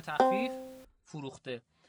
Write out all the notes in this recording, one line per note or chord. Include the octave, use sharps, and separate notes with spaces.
C4